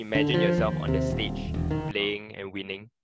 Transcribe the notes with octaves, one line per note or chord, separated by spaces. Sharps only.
D3
F3
D#2
C3
D#1
E1
D#3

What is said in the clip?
imagine yourself on the stage playing and winning.